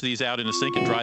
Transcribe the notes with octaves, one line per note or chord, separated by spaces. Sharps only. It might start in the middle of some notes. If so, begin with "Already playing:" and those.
C4 F4 C#6
A#2 C#3 E3 F#4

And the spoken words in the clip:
these out in a sink and dry